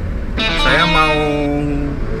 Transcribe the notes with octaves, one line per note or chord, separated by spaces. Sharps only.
A3
E3
D4
D#3
D#4